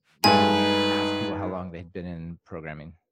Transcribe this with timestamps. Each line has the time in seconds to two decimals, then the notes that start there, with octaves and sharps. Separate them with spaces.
0.24 G2 G#3 A3 D#4 B4 G#5